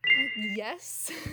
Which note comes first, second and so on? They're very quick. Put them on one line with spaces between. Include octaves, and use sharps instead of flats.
B6 F7 C7